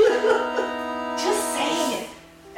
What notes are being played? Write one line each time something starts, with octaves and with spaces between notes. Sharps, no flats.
B3 D#4 E4 A#5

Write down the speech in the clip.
saying it